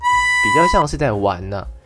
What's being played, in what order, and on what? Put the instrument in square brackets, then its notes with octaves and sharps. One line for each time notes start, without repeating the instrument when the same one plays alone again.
[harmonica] B5